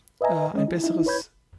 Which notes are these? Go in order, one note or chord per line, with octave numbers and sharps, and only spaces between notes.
B4 D#5 E5 G#5 A#5
G#3 C#4 D#5
E4
D#4 E4
B4 C#5 B5 G6 G#6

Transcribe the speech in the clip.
äh, ein besseres